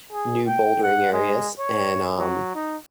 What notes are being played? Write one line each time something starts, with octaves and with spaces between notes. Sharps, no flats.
G#4
G5
F#5
G#3
C#5
F#3
D#4